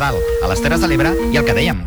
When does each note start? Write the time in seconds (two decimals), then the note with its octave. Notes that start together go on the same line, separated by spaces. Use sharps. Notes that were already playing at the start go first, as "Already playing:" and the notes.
0.09 A#4
0.25 A#4
0.41 A#4
0.57 A#3
0.73 E4
0.88 E4
1.03 A#4
1.19 A#3
1.35 A#4
1.50 A#3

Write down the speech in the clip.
dalt a les Terres de l'Ebre i el que dèiem,